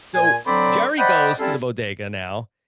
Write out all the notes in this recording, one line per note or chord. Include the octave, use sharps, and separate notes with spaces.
A#2 G#5
D3 F#3 C4 C5 D5 B5
C5 D5 D#5 F#5 G5 B5
G3 C4 C#4 E4 F4 A4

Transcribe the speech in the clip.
So Jerry goes to the bodega now